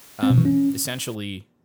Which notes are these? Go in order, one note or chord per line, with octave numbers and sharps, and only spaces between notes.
C4
B2
E3
C#4